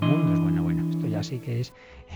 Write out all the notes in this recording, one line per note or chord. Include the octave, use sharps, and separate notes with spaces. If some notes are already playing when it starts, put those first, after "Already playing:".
E3 D4 E4 D#5 C6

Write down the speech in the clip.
mundos. Bueno, bueno, esto ya sí que es,